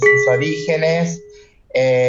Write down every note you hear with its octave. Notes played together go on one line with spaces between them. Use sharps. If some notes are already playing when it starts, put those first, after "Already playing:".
G#4 B6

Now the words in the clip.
sus orígenes,